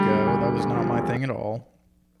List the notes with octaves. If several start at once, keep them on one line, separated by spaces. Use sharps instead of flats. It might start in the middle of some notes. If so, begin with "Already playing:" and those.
Already playing: D3 G3
E1
D2
D2
D2
F3
E1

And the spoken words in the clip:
Go. That was not my thing at all.